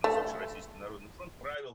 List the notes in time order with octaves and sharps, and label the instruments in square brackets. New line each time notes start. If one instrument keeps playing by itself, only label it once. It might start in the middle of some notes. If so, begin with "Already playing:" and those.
[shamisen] A3